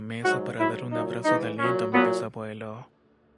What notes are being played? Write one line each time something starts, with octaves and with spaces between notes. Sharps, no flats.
G#2 F#3 F#4
G#2 F#3 E4
A#2 F#3 D#4
G#2 E3 D#4
A#2 F#3 C#4
A#2 F#3 B3